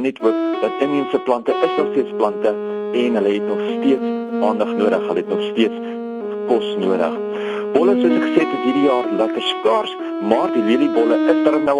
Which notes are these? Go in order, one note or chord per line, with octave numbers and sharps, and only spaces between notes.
E4
F#4
F#4
G#3
G#3
G#3
A#3
A#3
A#3
A#3
G#3
G#3
A#3
G#3
A#3
G#3
B3
D#4
F#4
E4
F#4
F#4
E4
D#4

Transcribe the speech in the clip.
net ook dat inheemse plante is nog steeds plante en hulle het nog steeds aandag nodig. Hulle het nog steeds kos nodig. Bolle soos ek gesê het is hierdie jaar lekker skaars, maar die leliebolle is daar nou